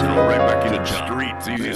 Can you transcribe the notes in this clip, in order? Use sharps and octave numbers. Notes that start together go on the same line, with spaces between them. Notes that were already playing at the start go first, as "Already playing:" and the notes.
Already playing: F2 C#3
B4 D#5
C#5 F5